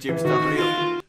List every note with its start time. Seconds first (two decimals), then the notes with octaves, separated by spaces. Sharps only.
0.09 E3
0.25 D#3 F#4
0.57 F4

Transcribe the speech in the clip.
James Tavernier.